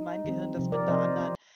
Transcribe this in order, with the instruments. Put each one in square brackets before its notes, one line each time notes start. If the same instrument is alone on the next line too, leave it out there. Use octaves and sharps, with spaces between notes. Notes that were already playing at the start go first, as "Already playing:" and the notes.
Already playing: [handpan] D#4
D#3 G3 C4
C3 F3 C4
A#4 D5
C3 F3 C4 C5 D#5
C4